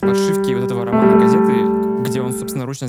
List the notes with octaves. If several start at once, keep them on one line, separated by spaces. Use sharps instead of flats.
G3
A3
G3
A3